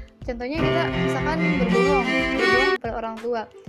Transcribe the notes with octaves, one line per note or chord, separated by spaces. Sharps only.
C3
C3 F3
F3 F#3
G4
C4 E4
F#4 G4